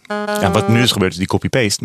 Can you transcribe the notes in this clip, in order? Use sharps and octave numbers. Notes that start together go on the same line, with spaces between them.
G#3
G#3
G3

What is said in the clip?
ja, wat nu is gebeurd is die copy-paste.